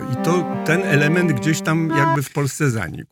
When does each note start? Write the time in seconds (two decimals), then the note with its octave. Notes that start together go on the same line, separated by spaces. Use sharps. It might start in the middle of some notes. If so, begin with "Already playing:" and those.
Already playing: C4
0.16 G3
0.50 G3 A#3
1.89 E4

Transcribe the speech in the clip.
I to ten element gdzieś tam jakby w Polsce zanikł.